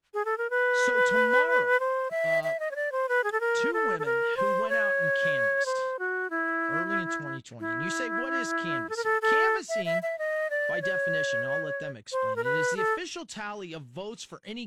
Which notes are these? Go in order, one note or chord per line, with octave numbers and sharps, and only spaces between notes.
G#4
A4
A#4
B4
C5
E5
E5
D#5
C#5
D5
C5
B4
G#4
A4
A#4
A4
A4
A#4
C5
C#5
C5
F#4
E4
E4
A4
A#4
A4
A4
E5
E5
E5
D#5
D5
C#5
C5
A#4
B4
A4